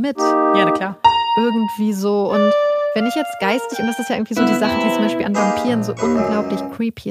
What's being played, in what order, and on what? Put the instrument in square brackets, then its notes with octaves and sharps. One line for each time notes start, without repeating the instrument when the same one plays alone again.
[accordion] A#3 D#4 G4
[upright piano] A#5
[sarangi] D5
F5
A#4
G5
[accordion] D3 E5 F#6 [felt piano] B3 [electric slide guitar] E4
[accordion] C3 E3 C4 [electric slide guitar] E4
[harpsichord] A#3 D#4 G4 G#4 B4
A#1
D#2 B4 C#6
C#2 F#2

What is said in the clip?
mit. Ja, na klar. Irgendwie so. Und wenn ich jetzt geistig, und das ist ja irgendwie so die Sache, die zum Beispiel an Vampiren so unglaublich creepy